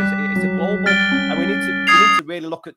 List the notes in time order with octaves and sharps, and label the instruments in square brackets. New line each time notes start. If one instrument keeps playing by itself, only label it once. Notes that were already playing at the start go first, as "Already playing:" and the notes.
Already playing: [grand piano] G3 [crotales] D6 F#6 B6
[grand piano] F#3
[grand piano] G3 [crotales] F6 A6 D7 G7
[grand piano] C#4
C#4
[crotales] D#6 G#6 C7 F7